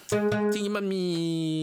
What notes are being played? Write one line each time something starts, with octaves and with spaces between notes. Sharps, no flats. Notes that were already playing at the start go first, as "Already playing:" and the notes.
G#3
G#3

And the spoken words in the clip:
จริงๆมันมี